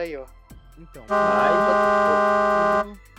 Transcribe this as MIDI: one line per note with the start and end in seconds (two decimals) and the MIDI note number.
1.10 2.81 56
1.10 2.81 67